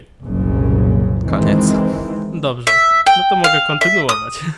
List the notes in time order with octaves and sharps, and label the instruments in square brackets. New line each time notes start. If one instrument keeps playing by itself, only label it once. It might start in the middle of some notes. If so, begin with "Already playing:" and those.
[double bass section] F#1 C2 A#2 C#3
D#3 E3 G#3 C4
[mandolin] E5
G5
F5
E5
D#6